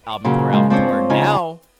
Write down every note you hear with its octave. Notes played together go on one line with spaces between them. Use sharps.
A#2 C#3 F#3
F3 G#3
F3 C4 D4 C5 C#5
C#3 C#4 D#4 F4 G#5